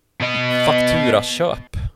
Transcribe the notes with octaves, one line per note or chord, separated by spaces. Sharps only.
B2 D#5